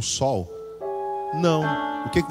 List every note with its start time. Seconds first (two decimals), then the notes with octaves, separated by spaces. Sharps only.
0.45 A4
0.81 G4 C#5 E5 G#5
1.62 A3 C#4 D4 G6